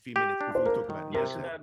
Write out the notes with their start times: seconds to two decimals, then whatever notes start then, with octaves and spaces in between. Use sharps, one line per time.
0.16 G4
0.41 D4
0.55 C5
0.66 A#3 A#4
0.90 D#3
1.14 C3 A#4